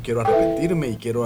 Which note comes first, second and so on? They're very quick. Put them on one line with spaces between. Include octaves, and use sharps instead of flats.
G5 A4 B4 E5 E4